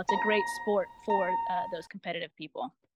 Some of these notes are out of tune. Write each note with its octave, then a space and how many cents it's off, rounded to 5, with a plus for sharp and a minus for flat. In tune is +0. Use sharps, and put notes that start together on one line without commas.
A#5 +10
A#5 -20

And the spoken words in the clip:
It's a great sport for uh, those competitive people.